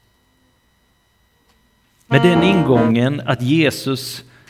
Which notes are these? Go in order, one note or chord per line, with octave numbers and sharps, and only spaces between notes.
A#3
D#2 E3 D4
D#3 B3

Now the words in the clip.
Med den ingången att Jesus